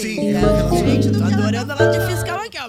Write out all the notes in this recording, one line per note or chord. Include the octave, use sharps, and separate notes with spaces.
G#3 D4
G#1 C#3 G#3 E4 A4 D#5
E3 A#3 F4 G#4
G#2 D3 G#3 A#3 C4 C#4
A2 F4 A4 D5 E5 G6